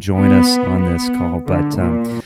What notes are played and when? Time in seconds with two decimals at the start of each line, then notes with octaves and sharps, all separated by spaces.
0.16 B3
0.78 B3
1.47 D3
1.79 A#2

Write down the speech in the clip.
join us on this call. But um,